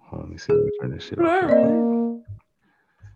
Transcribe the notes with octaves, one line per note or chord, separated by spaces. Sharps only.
G#4
A#3 D5 D#5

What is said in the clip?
Let me see if I can turn this shit off. real quick. Blurry.